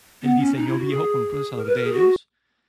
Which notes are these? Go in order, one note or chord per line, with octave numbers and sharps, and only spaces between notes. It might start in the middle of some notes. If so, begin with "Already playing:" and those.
B3
C#4
D#4
E4
F#4
G#4
A#4
B4
A#4
G#4
F#4